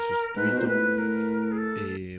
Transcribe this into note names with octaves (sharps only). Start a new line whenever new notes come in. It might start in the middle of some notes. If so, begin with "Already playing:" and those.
Already playing: A#4
G#2 B4
B2
A#2 C5
A2 B4
A#4
G#4
A4